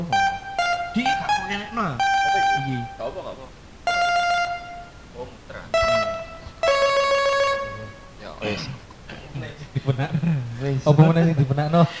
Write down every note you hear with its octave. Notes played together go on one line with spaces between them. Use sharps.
G5
F5
G5
G#5
G5
F5
E5
E5
C#5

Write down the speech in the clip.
Oh. Di gak kok kene nah. Apa iku? Iki. Gak apa gak apa. Apa sih? Oh, muter. Hmm. Ya wis. Dipenak. Apa meneh sing dipenakno?